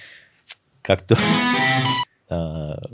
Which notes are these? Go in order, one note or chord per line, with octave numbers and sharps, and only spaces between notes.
E3 G#3
B3
C3 G4
B5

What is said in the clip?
Както, а,